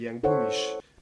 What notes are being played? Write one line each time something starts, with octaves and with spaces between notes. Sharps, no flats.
E4 A4 C5 C#5 F#5